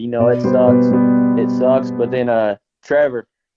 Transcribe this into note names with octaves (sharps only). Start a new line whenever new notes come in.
B2 D5
G3 B3 C5
B2 B4
G3 B3